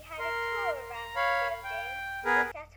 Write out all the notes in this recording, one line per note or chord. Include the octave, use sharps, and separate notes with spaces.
A#4 C6
A#5
C#5 F5 B5
G5
B3 G#4 A#4 B4